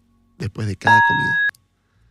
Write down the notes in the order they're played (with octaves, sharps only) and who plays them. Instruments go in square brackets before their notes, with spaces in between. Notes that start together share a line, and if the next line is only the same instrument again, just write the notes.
[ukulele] A#5 [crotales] G#6